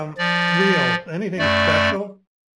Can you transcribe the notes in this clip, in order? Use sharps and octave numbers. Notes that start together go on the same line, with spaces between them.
F3 D5
F#2 A3 D5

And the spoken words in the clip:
um, reels? Anything special